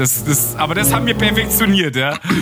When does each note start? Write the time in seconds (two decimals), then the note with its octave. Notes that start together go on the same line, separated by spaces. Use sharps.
0.12 G#1 A#2
0.74 B1 C#3 E3 C#4
1.12 C2 B2 F#3 G#3 A3